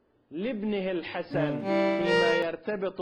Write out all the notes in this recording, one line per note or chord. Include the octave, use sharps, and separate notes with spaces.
D3
G3 E4
A#4